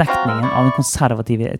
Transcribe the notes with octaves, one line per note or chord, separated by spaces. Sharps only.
F#3 C4 F4 F#4 A#5
G#3 A#4 E6
E4 D5 C#6